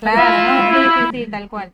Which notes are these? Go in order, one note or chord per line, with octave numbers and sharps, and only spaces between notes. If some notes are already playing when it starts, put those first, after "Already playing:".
E4 F4 E5
E4